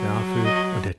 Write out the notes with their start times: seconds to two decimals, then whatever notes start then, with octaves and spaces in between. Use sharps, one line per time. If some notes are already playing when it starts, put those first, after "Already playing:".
Already playing: F#3
0.45 D#5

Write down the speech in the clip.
Werfel und der